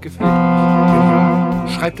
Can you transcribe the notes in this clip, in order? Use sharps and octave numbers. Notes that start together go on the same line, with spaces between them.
F3 B3